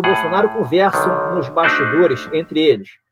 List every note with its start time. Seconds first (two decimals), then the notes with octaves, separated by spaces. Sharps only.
0.04 A2 G#4 F#5
0.93 B1 D3 D#3
1.63 A3 D4 D#4 F#4 C5 D5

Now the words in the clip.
o Bolsonaro conversam nos bastidores entre eles?